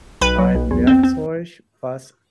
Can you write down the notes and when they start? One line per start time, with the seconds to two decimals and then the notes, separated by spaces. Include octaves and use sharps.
0.21 B1 B4 B5
0.39 F#3
0.55 B1
0.71 E2
0.87 C4
1.03 C4